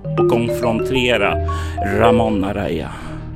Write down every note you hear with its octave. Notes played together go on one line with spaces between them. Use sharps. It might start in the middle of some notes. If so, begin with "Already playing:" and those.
D#3
F4
D5
D#5
F#4
A5
G4
E2
C#6
F5
F#4
B4